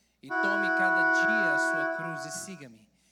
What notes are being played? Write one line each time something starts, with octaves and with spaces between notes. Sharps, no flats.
E4 F#4